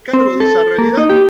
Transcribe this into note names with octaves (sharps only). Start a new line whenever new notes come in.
C4
A4
A#3
D#4
G4